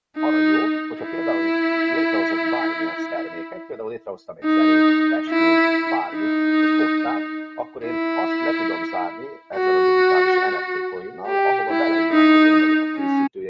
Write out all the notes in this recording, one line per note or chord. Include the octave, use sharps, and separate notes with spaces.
D#4
E4
D#4
E4
D#4
E4
F#4
G4
E4
D#4
C#4